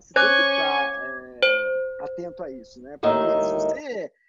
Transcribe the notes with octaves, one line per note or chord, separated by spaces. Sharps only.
C#4 C5 G#5 C#6 D6 G#6
C5
D#2 A2 D#3 D#5 E5